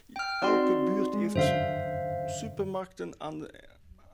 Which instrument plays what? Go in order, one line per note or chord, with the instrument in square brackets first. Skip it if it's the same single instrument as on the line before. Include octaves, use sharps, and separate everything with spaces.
[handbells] G5 F6
[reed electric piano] C4 D#4 F#4 [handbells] D5 C6
[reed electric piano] G#3
[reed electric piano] F#2 D3 [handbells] C5 E5 F5